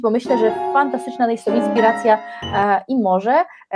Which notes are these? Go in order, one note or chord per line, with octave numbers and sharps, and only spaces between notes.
G3 F4 A4 A#5
F#4 F5 G#5
G#3 A3 C#4 D#4 A4 D5
F5 A#5 B5 E6 A#6
F#1 F#7